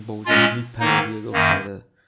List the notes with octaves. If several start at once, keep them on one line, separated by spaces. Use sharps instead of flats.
A#2 G#3 C#4 F4
G#2 D#3 A#3 D#4
F#2 D#3 A#3